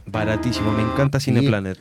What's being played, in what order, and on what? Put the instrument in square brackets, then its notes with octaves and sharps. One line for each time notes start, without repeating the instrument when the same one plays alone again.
[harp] E2 D#4 [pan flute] E4
[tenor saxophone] C3 [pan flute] D4
[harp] G4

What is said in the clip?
Baratísimo, me encanta Cineplanet.